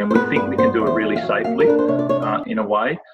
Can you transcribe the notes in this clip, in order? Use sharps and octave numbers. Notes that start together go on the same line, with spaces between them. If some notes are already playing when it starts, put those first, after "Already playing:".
Already playing: G#3
C5
B3 B4
G2 B4
B3 C5
E2
C5
E2
F5
F#3
A#3 F5
A#4
D4 B4
C5
C3 C#5
D5
D4 C#5
D#5